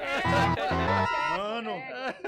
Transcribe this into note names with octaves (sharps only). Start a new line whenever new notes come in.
F2 B2 E3 B5
E2 C4 F#4
G2 A#4 E5 A5 B5
A#5 B5 E6 F6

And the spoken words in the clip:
É, Checo, checo, Mano, é.